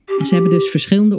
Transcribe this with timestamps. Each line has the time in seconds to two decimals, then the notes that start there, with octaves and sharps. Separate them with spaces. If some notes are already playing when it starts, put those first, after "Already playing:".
0.08 G4
0.19 C#4
0.30 G4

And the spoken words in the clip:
En ze hebben dus verschillende